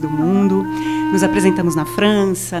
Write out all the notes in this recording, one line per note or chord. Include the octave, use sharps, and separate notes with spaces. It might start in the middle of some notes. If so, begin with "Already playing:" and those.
D4
D4
B3
B3
D4
D#4
D#4
F4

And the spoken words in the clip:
do mundo. Nos apresentamos na França,